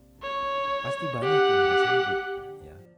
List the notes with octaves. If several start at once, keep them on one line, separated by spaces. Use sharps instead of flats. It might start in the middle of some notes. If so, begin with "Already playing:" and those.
C#5
G4 F#5